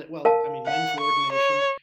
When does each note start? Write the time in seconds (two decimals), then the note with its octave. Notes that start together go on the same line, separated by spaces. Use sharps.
0.25 A#4 F5 A5
0.67 F5 F#5
1.00 C#6
1.33 C#5